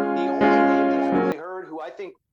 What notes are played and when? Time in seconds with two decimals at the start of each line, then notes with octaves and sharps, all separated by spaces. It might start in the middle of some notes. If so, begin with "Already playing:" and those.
Already playing: G#3 C#4 F4
0.41 G#3 C#4 F4
1.12 F#3 A#3 C#4